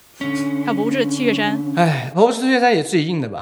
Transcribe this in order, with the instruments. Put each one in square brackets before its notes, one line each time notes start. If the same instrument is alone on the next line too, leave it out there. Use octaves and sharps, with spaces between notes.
[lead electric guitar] D3 C#4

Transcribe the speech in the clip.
还有博物志的 T 恤衫，哎，博物志 T 恤衫也自己印的吧？